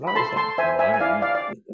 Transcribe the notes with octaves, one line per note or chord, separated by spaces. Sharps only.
B5
A4 A5 C6
A5 C6
C5 E5 G#5
E5 G#5
G#5
E4 D5 F5
D5 F5
D5